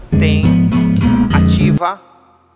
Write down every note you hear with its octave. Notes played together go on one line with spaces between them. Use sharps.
F2 D3 G#3
G#2 F3 B3
G#2 F3 B3
B1 A#2 G#3 B3
F2 D3 G#3
D3 G#3